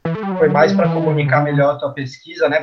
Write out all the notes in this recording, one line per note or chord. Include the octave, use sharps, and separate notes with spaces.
E3
A3
G3
F#3
G3
E3
D3
C3
D3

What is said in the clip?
foi mais para comunicar melhor a tua pesquisa, né?